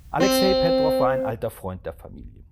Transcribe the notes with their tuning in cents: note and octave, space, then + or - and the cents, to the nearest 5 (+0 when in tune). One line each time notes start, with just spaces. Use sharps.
C4 +0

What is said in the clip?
Alexei Petrov war ein alter Freund der Familie.